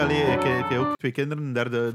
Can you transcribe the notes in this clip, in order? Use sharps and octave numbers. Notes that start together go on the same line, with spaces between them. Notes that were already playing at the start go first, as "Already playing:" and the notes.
Already playing: E2 E3 D4
F#2 F#3 D4 B4
A4
F#4
A4
D4 D5